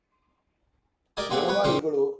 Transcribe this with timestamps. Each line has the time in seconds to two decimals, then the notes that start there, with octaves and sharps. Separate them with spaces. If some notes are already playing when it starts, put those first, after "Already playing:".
1.17 G4 A#4 D5 D#5 G#5
1.30 C3 A#3 B3 G4 G#4 G#5
1.48 B4 C#5
1.64 A#2 C#3 C4 C#4 G4